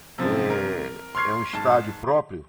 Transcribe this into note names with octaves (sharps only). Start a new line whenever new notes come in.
F#2 C3 F3 C4
A#4
C6 C#6 F6 G#6 C7
G#2 A5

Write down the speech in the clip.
é, é um estádio próprio?